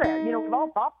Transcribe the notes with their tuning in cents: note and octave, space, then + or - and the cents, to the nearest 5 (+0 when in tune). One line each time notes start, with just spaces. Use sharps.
D#4 +35